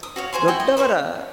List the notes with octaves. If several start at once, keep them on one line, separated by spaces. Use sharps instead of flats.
D#6
F#4 C#5 F5
G#4 C5 G#5 C6
E4 F#4 G5
D#5
B4 C5 B5 C#6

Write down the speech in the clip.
ದೊಡ್ಡವರ